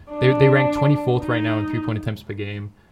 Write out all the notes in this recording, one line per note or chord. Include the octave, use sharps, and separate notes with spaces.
D4
D#4